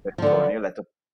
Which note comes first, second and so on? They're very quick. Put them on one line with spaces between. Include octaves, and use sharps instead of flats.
F3 D3 B3